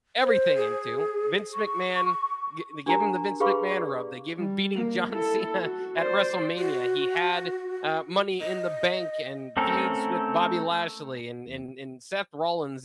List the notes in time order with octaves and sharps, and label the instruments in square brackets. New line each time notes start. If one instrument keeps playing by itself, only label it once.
[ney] C5
G#4
C#6
[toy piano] D4 F#4 G4 A#4 G#5 A#5
G4 G#4 B4 F5 B5 C#6
D5
[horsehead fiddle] G3
A#3
E4 A4
F#4
C5 D5
[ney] F#4
D#5
[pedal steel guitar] A3 C4 C#4 A4 A#4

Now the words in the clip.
everything into. Vince McMahon, they give him the Vince McMahon rub. They give him beating John Cena at WrestleMania. He had uh, money in the bank and feuds with Bobby Lashley and, and, and Seth Rollins.